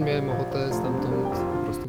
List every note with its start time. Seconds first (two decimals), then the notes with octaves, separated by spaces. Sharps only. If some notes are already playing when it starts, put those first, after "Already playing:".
Already playing: A#1 D4
0.10 G3
0.31 A#1
0.51 A#1
0.71 F1 F4
0.85 C4
0.91 G3
0.98 D4
1.11 G3 A#4
1.25 G5
1.32 F2
1.39 F4
1.52 D3 F4